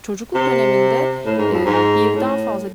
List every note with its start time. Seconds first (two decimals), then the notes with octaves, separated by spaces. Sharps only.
0.35 C3
1.26 A2
1.38 G#2
1.53 F2
1.66 G#2
2.17 A2